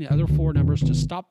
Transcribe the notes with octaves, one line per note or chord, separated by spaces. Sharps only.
A1 D3
C#2 D3 D#3
F2 B2 D#3 D4
G#1 C3 D#3 B3